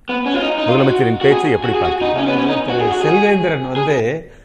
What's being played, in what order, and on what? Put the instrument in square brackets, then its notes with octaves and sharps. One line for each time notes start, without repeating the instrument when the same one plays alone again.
[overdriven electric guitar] B3
C#4
F4
D#4
D#4
F4
F#4
F#4
G#4
F#4
G#4
F#4
D#4
C#4
B3
C#4
D#4
F#4
G#4
F#4
G#4
G#4